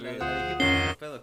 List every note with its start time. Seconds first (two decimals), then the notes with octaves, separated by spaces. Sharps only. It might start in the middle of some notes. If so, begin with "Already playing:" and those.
0.21 D2 F4 G#4 C5 F#5
0.60 F2 G#2 D#3 C#4 D#5 C7 G7